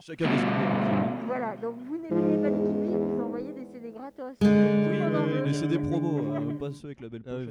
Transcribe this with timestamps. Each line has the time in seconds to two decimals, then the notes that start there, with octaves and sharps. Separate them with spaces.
0.24 D2 B2
2.11 G#2 F3
2.44 E2
2.87 E2
4.41 D3 G#3